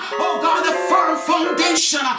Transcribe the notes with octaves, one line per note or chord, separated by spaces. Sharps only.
G#4 C#5 A#5 C#6 B6
F#4 D5
F4 C5 C#5 F5 A5
E5 D#6
A#4 B4 C#5 D5 C6 E6
G5 C7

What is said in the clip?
oh God, the firm foundation